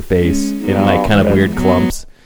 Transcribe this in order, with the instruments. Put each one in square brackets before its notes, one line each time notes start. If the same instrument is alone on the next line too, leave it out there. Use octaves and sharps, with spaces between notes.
[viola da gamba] G#3 C#4
F#3 B3
E3 G#3
F#3 B3